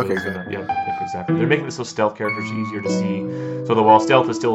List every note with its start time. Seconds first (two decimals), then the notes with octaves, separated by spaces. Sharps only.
0.17 G#6
0.46 G#2
0.69 G5
1.28 E3
2.25 A2 C#6 C#7
2.86 F#3 D#4 B4
3.23 C3
3.77 E4